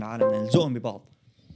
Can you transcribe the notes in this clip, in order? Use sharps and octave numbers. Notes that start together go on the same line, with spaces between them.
C5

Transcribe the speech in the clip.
العالم بدنا نلزقهم ببعض.